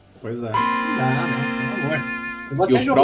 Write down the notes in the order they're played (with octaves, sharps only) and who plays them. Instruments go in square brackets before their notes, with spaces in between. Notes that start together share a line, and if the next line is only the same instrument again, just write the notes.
[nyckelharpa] A#3 C4 [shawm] F4 [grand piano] B5 C6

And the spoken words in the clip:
Pois é. Não dá, né? Pelo amor. e o jogar...